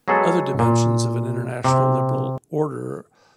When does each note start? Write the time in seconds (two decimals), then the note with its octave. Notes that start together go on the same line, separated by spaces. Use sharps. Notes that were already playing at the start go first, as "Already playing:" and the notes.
0.08 F#3 G#3 B3 G#4 A4 B4
0.59 A#2
1.64 C3